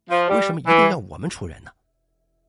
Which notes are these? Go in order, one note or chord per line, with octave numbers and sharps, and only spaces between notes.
F3
G3
E3